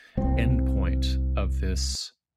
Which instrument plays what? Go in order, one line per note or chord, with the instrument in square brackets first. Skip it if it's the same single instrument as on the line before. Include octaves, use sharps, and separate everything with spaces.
[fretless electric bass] C2 C4